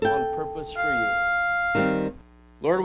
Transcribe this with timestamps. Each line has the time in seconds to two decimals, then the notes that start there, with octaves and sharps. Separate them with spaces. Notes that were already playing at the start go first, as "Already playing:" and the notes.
0.02 A4 G5
0.78 F5
1.75 D#3 G3 C4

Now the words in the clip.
on purpose for you. Lord,